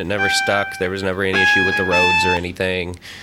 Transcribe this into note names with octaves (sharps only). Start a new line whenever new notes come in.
G5
G#5
A5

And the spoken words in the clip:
It never stuck. There was never any issue with the roads or anything.